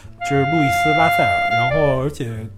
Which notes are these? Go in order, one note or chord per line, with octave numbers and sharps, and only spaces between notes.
F5
F5
D5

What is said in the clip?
就是路易斯·拉塞尔，然后而且